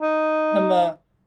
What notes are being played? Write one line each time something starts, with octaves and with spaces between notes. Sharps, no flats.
D#4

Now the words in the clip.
那么